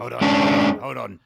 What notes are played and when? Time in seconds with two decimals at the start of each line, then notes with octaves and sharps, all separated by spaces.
0.21 G#3 C#4 D4